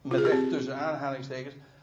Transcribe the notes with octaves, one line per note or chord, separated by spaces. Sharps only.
F4
G#4
G4
C4